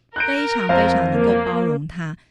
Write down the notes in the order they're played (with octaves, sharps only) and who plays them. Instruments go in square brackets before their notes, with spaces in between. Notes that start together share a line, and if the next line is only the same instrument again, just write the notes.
[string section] A#4 [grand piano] F#6 G6 D7
[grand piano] F2 C5 F5
[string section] A#3